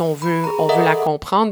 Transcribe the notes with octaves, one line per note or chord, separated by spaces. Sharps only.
B5
G#4 A#5
A4 A#4 D#5 E5 F#5